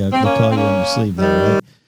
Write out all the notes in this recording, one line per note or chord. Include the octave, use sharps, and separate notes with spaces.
C4
A#3 C#4
C4
A#3 C#4
D#3 G3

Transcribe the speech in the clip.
uh, they call you on your sleeve there, right?